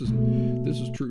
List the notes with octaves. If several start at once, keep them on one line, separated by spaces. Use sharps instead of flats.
B2 G#3 A3